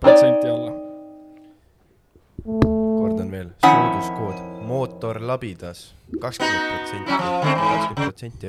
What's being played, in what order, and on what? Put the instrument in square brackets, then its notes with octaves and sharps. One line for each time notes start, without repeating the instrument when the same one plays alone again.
[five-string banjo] C4 D#4 C#5 D5
[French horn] A3
[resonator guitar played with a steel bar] F2 D#3 C#4 E4 C#5 F#5
[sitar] B3 D#4 F#4
F#3 C#4 E4
F3
D3 A3 C4
G#2 E3
C#3